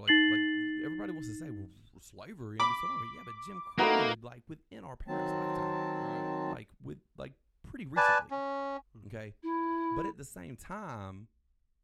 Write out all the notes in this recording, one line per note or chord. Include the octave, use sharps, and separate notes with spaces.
D#4 A6 C7 F#7
B5 D6
A3 A#3 D#4 F#4 B4 F#5
D#3 F#3 C4 A5
B4 D5 G#5 A5
C#4
E4